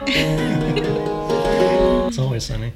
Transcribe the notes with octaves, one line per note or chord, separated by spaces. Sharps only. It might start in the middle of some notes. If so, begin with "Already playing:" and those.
Already playing: G#3 C#4
D#3
D#3 B3 B4
A#3
G#3
G#3
C#3 A#3 A#4
G#3 G#4
B3
F#3 F#4
G#3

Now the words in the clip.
It's always sunny.